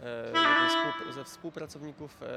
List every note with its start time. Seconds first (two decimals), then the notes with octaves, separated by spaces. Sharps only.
0.34 E4
0.45 D4
0.56 E4